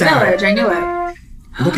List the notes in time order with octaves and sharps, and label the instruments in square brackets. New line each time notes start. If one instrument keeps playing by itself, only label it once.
[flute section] C5
D5
D#5
C#5
F4